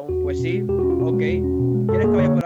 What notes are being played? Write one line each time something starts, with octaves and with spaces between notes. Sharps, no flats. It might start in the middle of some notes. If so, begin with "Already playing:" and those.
E2 F#4
C#4
B2
G#3
E2 G4
C#4 F#4
F4
B2 F#4
G#3
E2
C#4
B2
G#3
F#2 A4
A#3 G#4
D3 C#5